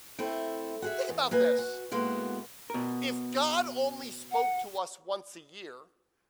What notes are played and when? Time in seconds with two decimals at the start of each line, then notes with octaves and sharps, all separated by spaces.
0.19 A3 C4 E4
0.82 F#4 G#4 E5
1.09 E2
1.31 A#3 B4 D#5 G#5
1.58 F#4
1.91 A2 G#3 A#3 B3 F#4
2.70 B2 A#4
4.31 F#5